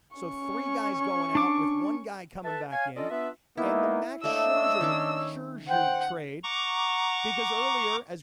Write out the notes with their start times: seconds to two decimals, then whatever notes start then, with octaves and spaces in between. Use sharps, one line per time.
0.16 C#4 C#6
1.35 D4 D6
2.44 A4 B4 E5 A5
2.71 C#5 F5 G#5
2.96 C#4 D4 F4 A4 D5 D#5
3.10 B3 D4 F4 B4 E5
3.57 A#3 B3 D#4 E4
4.24 A3 A#3 D4 C#5 D#5 E6
4.81 D#3 C#4 D6
5.68 C5 F#5 G5
6.43 F#5 A#5 C#6 D6